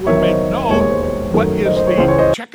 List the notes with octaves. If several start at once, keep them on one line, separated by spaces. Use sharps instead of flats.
E2 D#3 F#3 C#5 E5
E5
C5 D#5
E1 D#2 D#3 G#3 C#5
C#5
C5
C#5
F#2 D#3 A3
C5 D#5
C5 D#5
C#5
C#2 C#3 E3 G#3 C5
C#5
C5 D#5